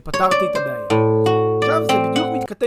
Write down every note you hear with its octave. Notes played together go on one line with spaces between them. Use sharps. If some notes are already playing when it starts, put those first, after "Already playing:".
C#5
D5
C5
A2
F#4
D5
C4
F#5